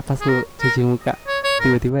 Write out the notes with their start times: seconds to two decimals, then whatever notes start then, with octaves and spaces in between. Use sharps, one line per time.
0.21 G#4
0.28 A#4
0.61 A#4
1.27 C#5
1.44 C#5
1.60 A#4